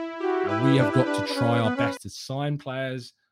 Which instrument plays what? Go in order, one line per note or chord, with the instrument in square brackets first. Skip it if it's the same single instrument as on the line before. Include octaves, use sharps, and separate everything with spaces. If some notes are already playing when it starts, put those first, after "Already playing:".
Already playing: [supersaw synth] E4
[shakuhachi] F#4 [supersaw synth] G4
[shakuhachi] E4 [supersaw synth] B4
[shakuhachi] E4
D4
E4
[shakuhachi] D4 [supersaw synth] B4
[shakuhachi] D4
C#4
B3
C#4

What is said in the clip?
And we have got to try our best to sign players